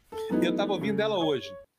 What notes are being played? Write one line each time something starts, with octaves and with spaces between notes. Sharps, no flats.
A4
E3 F#3 A3 B3 D#4 E4
C#3 A3
C#5